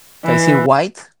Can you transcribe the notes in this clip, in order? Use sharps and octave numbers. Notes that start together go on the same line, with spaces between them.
E3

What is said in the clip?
Kaiser White,